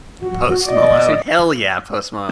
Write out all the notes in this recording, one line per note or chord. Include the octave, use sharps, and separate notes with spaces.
F#4
D5 D#5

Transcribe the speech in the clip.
Post Malone. Hell yeah, Post Malone.